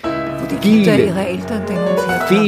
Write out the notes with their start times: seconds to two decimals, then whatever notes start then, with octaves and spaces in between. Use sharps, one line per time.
0.03 C#2 E4 E5
0.26 C#2
0.50 A1
0.72 E3
0.95 F#2
1.17 F#2
1.41 F#1
1.63 G#3
1.76 D5
1.86 F#3 C#5
1.97 B4 B5
2.09 E1 F#5 F#6
2.20 E5 E6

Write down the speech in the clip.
Wo die Kinder viele, ihre Eltern denunziert viele, haben.